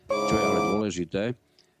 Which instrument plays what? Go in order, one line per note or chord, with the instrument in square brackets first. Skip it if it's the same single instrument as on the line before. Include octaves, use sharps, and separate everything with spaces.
[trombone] G#2 [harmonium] C#3 E4 [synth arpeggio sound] C#5 [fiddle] D6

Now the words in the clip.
Čo je ale dôležité, e,